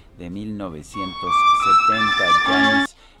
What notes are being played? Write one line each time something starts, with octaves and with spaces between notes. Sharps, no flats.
C#6
D6
E6
D6 A6
C#4 A6